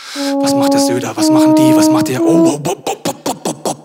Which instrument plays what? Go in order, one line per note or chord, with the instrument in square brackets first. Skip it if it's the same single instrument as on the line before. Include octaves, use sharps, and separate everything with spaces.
[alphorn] C#4
D#4
E4